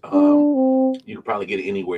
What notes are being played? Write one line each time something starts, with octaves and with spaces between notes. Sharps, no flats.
D4
C4